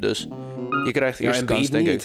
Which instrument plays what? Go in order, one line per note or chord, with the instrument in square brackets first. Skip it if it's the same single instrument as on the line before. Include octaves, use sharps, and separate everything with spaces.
[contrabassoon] D#1
C3
B2
[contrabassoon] C#3 [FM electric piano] D#6 F6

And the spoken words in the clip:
Dus je krijgt de Ja, eerste en kans, Beat denk niet.